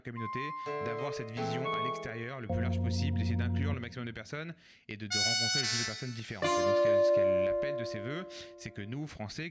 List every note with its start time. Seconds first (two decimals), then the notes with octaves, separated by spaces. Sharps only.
0.17 C6
0.66 D3 E5
0.98 D#5
1.37 E3 G#3 A3 C4
1.65 C#6
2.50 F#2 F3 A#3
5.12 F#5
5.63 A3
6.42 F4 D5